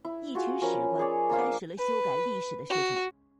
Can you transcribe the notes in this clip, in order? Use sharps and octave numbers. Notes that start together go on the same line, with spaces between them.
E4
F4 F#4 G#4 D#6
F3 C#4 A#4 B5
G#4 C#5 D5 G#5
A#3 D4 C5 F5
B4
F#4